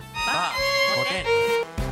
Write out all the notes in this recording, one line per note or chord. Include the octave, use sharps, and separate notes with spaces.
A#5 D#6
C#5 C6
A#4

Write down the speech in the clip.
バー5点